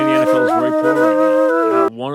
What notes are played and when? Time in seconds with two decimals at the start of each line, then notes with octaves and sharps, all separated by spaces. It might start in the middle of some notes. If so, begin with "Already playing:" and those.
Already playing: D#4
0.15 D#5
0.26 C5
0.37 B4
0.49 E4 F#5
0.60 D#4 D#5
0.83 B4
0.95 B4
1.05 C5
1.49 E4 B4
1.63 A4
1.71 G4